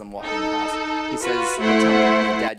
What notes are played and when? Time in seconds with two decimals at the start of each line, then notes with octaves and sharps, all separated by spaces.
0.22 D#4 A4
1.22 F4 F#4 B4
1.61 A3 E4 C5 F#5